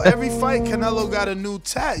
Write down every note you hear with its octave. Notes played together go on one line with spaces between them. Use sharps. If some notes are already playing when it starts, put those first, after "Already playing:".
Already playing: C2 C3 A#3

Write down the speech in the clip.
Every fight, Canelo got a new tat.